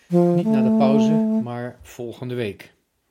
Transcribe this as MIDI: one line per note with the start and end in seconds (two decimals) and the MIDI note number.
0.11 0.41 53
0.44 1.39 57